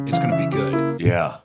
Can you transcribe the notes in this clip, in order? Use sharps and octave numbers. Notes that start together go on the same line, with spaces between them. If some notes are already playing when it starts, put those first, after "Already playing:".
Already playing: C#3
E3 F5
C#3 E5
C#3 G4
A#3 E4